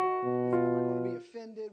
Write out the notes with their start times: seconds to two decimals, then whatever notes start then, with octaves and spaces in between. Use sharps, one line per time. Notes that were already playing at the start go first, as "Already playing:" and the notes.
Already playing: F#4
0.24 B2
0.53 F4